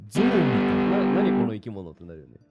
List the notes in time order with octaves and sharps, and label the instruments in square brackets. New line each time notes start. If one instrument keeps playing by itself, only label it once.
[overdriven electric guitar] G3 B3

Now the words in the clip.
象みたい。な何この生き物ってなるよね。